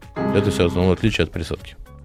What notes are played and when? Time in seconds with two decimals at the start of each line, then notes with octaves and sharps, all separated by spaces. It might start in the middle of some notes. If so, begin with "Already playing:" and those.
0.16 C2 C3 F3 G#3 G#4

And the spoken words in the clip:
Это все основное отличие от присадки.